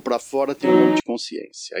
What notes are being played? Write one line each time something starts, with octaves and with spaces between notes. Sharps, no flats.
E3 F#3 D#4